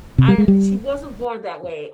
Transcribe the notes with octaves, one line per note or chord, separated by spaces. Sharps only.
C3
G3
G#3
G3